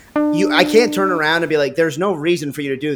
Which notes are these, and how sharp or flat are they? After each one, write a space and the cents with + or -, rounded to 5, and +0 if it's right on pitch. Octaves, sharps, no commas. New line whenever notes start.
D4 +30